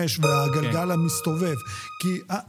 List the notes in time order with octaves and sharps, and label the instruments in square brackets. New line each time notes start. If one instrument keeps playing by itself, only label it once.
[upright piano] A#4 C#5 [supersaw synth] D#6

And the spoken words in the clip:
והגלגל כן. המסתובב. כי